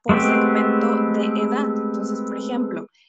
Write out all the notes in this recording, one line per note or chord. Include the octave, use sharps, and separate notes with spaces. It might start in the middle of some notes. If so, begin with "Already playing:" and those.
G#3 A3 B3 C4 G4